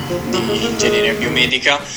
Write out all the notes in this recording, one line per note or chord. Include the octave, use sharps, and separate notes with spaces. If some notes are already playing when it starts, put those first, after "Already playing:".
Already playing: F1 D#2 D3
F3
F1 D#2 D3 F#3
G#3
A#3
F1 D#2 D#3 G#3
F1 D#2 D#3